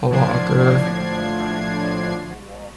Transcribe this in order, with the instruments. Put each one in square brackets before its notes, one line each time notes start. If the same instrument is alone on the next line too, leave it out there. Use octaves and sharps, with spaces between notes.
[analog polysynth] A2 D3 F3 D4 G#6 C7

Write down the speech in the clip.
Paul Walker. Paul McCartney, but Paul, Paul Walker.